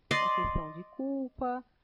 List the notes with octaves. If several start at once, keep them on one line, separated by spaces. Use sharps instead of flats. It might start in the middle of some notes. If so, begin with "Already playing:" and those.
D5 D#5 C6